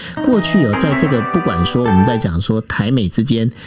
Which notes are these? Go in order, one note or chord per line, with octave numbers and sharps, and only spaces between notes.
D#4
E3 D#5
C4 G#4 A#4 C5
C4 C#5 E5
B3 G4 D5
A4 G5 A5